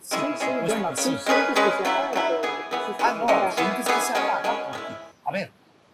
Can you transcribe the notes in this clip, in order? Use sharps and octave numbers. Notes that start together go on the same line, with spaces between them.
G#3 C#4 E4 G#4
G#3 C#4 E4 G#4
C#3 G#3 C#4
C#3 G#3 C#4
G#3 C#4 G#4 B4
G#3 C#4 G#4 B4
C#3 F#3 E4
C#3 F#3 E4
E3 B3 G#4
E3 B3 G#4
E3 G#3 C#4
E3 G#3 C#4
E3 B3 G#4
E3 B3 G#4
B2 G#3 C#4
B2 G#3 C#4
G#3 C#4 E4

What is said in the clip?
Sí, Sí, por sí, supuesto bueno, que tú sí. sientes que se apaga, pero lo que pasa es que Ah, no, está- sientes que se apaga porque, a ver,